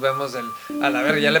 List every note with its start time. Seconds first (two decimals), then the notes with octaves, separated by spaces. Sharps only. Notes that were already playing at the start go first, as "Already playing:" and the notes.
0.08 D6
0.70 D4
1.09 A3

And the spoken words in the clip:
vemos el, a la ver, ya le